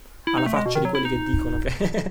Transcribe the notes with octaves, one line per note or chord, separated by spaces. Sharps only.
E4
D#4
A3
G#3
B2
D#3
F#3
E4
D#4